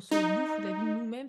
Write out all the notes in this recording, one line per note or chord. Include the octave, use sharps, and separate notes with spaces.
D#4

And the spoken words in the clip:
se bouffe la vie nous-mêmes